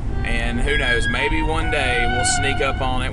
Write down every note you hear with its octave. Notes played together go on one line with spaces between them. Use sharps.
G4
G#6
A#5
F#5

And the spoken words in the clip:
And who knows, maybe one day we'll sneak up on it.